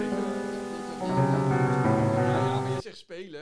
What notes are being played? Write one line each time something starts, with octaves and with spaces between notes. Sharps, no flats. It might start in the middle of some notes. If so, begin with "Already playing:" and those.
Already playing: G#3 B3
G3
F#3
C3
C#3
C3
B2
B2
A2
A2
B2
C3